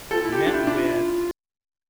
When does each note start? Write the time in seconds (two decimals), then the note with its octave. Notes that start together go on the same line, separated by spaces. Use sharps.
0.11 F4 A4
0.21 E4
0.32 F4 G4
0.46 D4
0.54 E4
0.67 D4